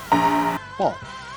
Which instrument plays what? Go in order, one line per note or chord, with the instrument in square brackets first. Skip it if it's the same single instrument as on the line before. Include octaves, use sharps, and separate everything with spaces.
[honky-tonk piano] A#1 A#5